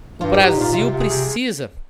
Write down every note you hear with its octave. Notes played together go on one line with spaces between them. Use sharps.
G2 F4
G#2 G4
D#4
A#2 F4
C3 F4
C3
G#4
C3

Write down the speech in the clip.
o Brasil precisa